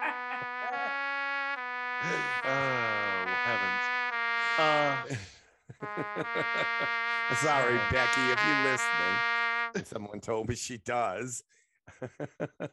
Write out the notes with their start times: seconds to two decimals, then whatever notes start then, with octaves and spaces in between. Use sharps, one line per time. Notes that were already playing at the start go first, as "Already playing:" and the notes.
Already playing: B3
0.72 C#4
1.57 B3
2.42 A#3
3.26 B3
4.12 A#3
5.82 G#3
6.23 A#3
7.94 A#3
8.36 G#3
8.78 A#3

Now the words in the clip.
oh, heavens. Uh, Sorry, Oh. Becky, if you're listening. Someone told me she does.